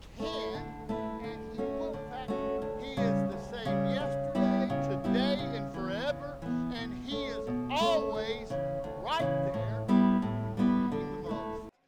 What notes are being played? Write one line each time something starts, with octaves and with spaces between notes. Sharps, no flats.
A3 E4 B4
D3
A3 E4 B4
D3
A3 C#4 F#4
D3
A3 C#4 F#4
D2
C#3 G3
D2
C#3 G3
C#3
G3 B3 E4 G4
C#3
G3 B3 E4 G4
C#3
E3 B3
C#3
E3 B3
B2
A3 C#4
B2
A3 C#4
D2
C#3 E3
D2
C#3 E3
A2
G3 B3 E4 B4
A2
G3 B3 E4 B4
D3
A3 E4 B4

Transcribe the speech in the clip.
can and He will. In fact, he is the same yesterday, today, and forever, and He is always right there when you need Him the most.